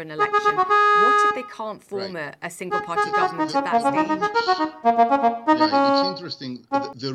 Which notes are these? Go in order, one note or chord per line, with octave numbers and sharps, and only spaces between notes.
G#4
G#4
G#4
F#4
G#4
G#4
G#4
G#4
F#4
D#4
C#4
A#3
C#4
D#4
D#4
G#4
A#4
F#4
D#4
A#3
A#3
C#4
A#3
D#4
D#4
C#4
C#4